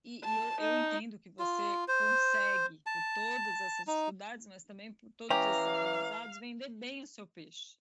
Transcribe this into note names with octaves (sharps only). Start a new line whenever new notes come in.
A5
D#4
F4
C5
A5
D#4
E3 C#4 G4 F5 A#5